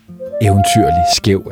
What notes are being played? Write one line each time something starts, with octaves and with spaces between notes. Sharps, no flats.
C5
D5
F5
F5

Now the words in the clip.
eventyrlig, skæv.